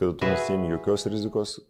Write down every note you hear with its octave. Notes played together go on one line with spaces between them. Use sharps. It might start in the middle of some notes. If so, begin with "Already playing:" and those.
F#4 G#4 B4 E5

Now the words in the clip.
kada tu nesimi jokios rizikos,